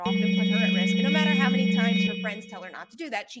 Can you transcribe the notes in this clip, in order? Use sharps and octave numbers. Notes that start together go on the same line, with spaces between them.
F#3 G#3 A#4